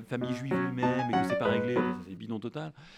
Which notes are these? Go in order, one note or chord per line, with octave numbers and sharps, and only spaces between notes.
B2
F#3 C#4
B2 A5
G#5
F#3 C#4 F#5
D5
G#2 B4
F#3 B3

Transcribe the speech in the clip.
famille juive lui-même et que c'est pas réglé. Enfin, ça c'est bidon total.